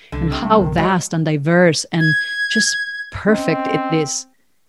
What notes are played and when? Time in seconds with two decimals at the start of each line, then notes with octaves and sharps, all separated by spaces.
0.12 C2 D3
0.32 C3
0.44 G3 A3
0.58 F#1 B1 D#3 F3
0.78 F#3 G#3
2.00 G#6
3.28 C4 C#4 D#5 A#5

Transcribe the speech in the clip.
and how vast and diverse and just perfect it is.